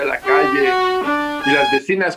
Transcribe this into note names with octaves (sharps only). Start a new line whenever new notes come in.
G4
F#4
D4
G#5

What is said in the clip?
a la calle y las vecinas,